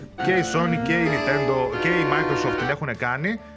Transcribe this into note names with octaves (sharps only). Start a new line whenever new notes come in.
A2 F3 F#5
A#3
D4 E4 G#4
D4 D#4 F4 F#4 B4
G#3 G4 A4 F#5